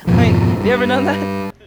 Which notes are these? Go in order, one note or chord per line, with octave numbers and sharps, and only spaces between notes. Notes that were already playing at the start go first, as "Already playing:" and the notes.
F2 G#2 B2 F3
G2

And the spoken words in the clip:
I mean, have you ever done that?